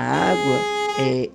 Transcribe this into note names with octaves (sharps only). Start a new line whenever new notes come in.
G#4
G#4